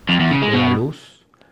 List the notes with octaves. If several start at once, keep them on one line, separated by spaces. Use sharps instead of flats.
F2
E2
C#3
G#3
B2